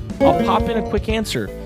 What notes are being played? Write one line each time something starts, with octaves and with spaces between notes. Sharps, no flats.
C#4
F4
E3
A#3